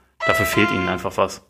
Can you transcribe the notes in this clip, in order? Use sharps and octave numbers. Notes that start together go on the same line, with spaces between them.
E5
F4